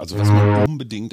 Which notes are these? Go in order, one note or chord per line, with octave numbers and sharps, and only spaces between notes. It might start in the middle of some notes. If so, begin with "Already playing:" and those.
G#2